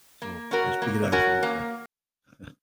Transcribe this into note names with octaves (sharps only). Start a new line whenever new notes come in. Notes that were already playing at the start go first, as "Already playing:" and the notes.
A#3
C#4 F#4 A#4
A#3
C#4 F#4 A#4
A#3